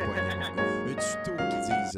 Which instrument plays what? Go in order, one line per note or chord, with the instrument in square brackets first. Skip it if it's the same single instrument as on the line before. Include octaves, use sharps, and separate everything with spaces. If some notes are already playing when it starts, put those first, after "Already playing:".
Already playing: [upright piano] F#1 F#2 F3 G#3 [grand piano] C#5
[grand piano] C#5
[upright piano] G#2 F#3 A#3 D#4 G#4 [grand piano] C#5
[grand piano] D#5
[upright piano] G#2 F#3 C#4 F4 A#4 [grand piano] F5
[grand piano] F#5